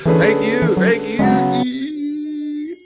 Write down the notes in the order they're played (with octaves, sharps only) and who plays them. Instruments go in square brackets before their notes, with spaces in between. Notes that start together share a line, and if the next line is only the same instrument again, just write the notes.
[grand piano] D3 A3 C#4 G#4 B4 [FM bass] E3
[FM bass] E3
F#3
[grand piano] C#3 F#3 B3 F#4 [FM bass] G#3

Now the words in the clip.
thank you, thank you.